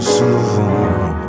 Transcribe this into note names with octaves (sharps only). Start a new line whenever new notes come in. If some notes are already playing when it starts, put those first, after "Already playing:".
G#2 G#3 D4 G#4 B4
G#4
G#2 G#3 D4
G#2 G#3 D4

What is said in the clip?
sous le vent.